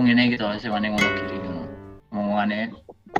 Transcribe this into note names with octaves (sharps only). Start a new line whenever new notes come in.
C#5
G2 G#3 C#4 F#4 B4 E5 C7 C#7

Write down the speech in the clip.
to SMA ning ngono kiri ngono. Ngomongane